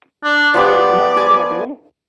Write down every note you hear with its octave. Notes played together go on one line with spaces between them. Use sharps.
D4
F3 B3 G4 D5
G#5